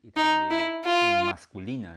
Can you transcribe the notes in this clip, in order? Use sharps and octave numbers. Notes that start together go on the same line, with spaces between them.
D#4
E4
F4